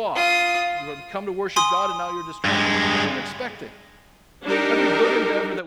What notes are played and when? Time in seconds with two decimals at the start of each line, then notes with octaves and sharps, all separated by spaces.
0.15 F4 D#6
1.56 G#5 C6 D#6
2.45 G2 G#3
4.45 G3 D4 D#4 G4 A#4